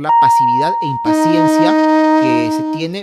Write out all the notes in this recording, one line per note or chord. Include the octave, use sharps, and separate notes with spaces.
A#5
D#4